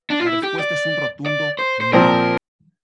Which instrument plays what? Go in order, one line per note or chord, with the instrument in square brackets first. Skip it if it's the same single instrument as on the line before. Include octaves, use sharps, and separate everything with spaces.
[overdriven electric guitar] D4
F4
E4
G4
D5
D5
C5
C5
[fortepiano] A#2 F3 C4 [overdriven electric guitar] A#4